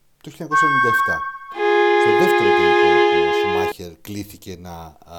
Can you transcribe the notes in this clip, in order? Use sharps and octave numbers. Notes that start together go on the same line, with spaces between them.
C#6 G6
F4 G#4